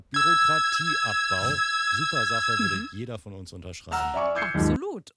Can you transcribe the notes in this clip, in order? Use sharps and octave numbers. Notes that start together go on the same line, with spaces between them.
E6 G#6
F#5 A#5 E6 F6
D5 E5 G#5 C#6 D6
D6 E6 G6 G#6 C7 C#7
D#2 G#2 F3